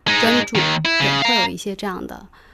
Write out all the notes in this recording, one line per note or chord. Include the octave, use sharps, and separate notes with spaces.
G#3 D#4
D#2 D#3
E4
C#3
F5 A#5